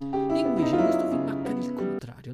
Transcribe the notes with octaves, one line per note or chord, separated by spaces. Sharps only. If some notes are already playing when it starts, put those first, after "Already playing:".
Already playing: C#3
C#3 G4
E4
B3
E4
D#4
F4
F#3 E4
C#3
B3
G3